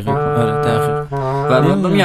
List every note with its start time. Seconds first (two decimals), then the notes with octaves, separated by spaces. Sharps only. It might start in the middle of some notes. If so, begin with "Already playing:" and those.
0.07 C#3
0.16 D3
1.11 C#3
1.22 C3
1.33 C#3
1.43 D3
1.53 D3
1.64 C#3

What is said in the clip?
بکنی آره دقیق و. میگم